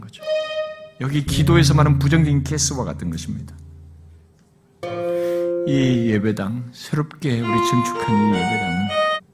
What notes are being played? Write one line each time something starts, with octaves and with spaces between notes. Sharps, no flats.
D#5
E2 C#3
F3
F4
A#4
F#5
D#5